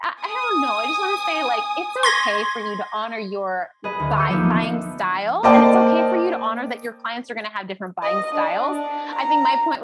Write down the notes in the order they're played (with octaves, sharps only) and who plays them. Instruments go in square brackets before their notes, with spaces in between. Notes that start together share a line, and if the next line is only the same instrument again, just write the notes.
[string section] G#5 D#6
[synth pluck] C6 G#6 A#6
[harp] G#4 B4 D#5
D2
D6 E6 G6 C#7
F3 A3 A#3 D#4
B3
[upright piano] A#3 C5 D5 D#5 G5 A5
[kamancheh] D#5
D4
D4
A#5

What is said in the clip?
I, don't know. I just want to say like it's okay for you to honor your buy, buying style, and it's okay for you to honor that your clients are going to have different buying styles. I think my point